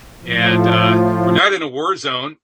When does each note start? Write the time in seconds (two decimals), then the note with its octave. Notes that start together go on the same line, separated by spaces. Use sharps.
0.21 A2 F3
0.56 F4 A4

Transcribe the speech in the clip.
and uh, we're not in a war zone.